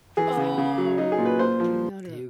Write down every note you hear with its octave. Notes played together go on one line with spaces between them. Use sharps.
E3 G#4
C#3
C#3
F#3
F#3 D#4
G#4
A#2
B4
A#2 C5
F3